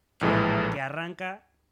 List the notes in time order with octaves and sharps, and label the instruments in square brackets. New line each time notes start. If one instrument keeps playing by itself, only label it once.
[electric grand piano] A#1 A2 E3 G#3